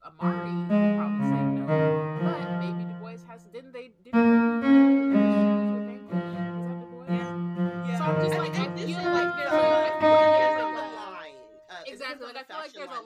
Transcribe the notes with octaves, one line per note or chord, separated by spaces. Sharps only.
F3
G#3
C#3
D#3
F3
A#3
C#4
G#3
F3
F3
F3
D#3
F3
F4
D#4
D#4